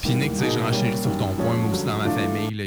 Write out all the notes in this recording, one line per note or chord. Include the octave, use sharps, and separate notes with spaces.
G#2 E3 G3 A#3
B2 F#3 A#3 D#4 G#4
G3 A#3 C#4
F#2 D#3 G3
F3 G#3 C#4
G2 D3 F#3
E3 A3 D4 F4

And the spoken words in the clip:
Puis Nick, tu sais, je renchéris sur ton point, mais aussi dans ma famille, il